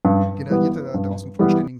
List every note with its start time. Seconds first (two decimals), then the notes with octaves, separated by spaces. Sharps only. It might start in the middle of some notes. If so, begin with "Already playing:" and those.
0.05 G2
0.50 E3 G3 B3
0.94 G2
1.39 E3 G3 B3